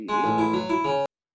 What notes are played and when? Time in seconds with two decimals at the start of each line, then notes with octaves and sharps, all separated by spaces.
0.09 G#3
0.24 A1
0.38 E4
0.54 F#3
0.69 E4
0.84 C#3